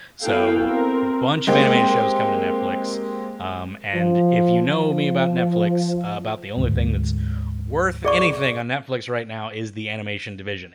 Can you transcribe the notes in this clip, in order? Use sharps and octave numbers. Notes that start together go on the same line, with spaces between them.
B3 E4 F#4 A4 F5 G5
C4 A#4
G#3 A#3 C4 G4
F3
F3
D2 G#2
G#4 D5 C#6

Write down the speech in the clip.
So bunch of animated shows coming to Netflix. Um, and if you know me about Netflix, uh, about the only thing that's worth anything on Netflix right now is the animation division.